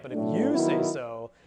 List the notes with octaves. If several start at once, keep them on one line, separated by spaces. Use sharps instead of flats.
A2 F#3 A3 D4
D#3 F#3 B3 E4